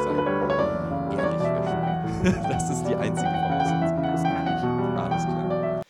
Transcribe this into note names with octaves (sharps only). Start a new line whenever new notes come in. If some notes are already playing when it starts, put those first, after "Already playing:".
Already playing: D2 B4
D3
B4
G3 C#5
D2 B4
C#5
F#1 D5
E2
C#3
G3
C#5
E2 D5
B2 D5 E5
G3
F#5
E2
G5
B1 F#5
A2
F#3
B1
G5
E2 F#5
B2
G3 D5
E2
F#1 F#5
G5
E2 F#5
G5
C#3 F#5
G5
E3 F#5
E2 E5
C#3
F#5
E3
G5
E2
B1 F#5
B2
G3
B1
E2 G5
B2
F#3
D5
E5